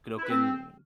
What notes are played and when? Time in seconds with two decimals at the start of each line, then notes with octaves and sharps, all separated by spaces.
0.18 E4
0.24 B4
0.30 C4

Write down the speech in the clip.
Creo que